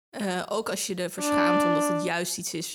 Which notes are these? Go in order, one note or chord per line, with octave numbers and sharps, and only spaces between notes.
D4